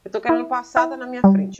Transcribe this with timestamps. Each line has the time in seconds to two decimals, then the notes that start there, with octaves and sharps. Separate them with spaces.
0.29 E4
0.77 E4
1.24 G3